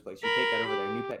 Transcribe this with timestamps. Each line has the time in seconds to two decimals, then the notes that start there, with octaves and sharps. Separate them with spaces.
0.23 A#4 B5
0.68 G4